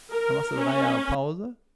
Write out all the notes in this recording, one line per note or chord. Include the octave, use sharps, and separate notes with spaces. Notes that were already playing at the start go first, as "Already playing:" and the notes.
A#4
C#4